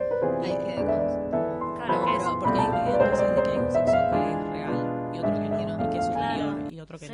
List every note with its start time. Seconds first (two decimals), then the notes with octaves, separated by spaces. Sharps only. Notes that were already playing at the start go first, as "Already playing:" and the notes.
Already playing: C5 D5
0.11 B4
0.21 C3 E3 B3 F4 G#4 C5
0.50 D5
0.77 E2 D3 G#3 B3 D5
0.88 E5
0.99 D5
1.33 E3 B3 E4 A4 E5
1.61 C6
1.88 E3 B3 F4 A4 C5 B5
2.02 B5
2.07 C6
2.26 C6
2.45 C2 B2 A3 C4 F4 B5
2.59 A5
2.73 F5
2.87 B4
2.93 D5
3.00 D2 C3 G#3 C4 G#4 C5
3.12 C5
3.19 D5
3.37 C5
3.56 E2 B2 B3 D5
3.75 E5
3.87 E5
3.93 F5
4.12 E3 G#3 D4 F4 G#4
4.67 B2 G#3 D4 F4 B4
5.23 G#2 G#3 D4 E5
5.51 E5
5.79 E2 D3 F3 A3 F5
5.97 F5
6.15 G#5
6.34 D3 A3 D4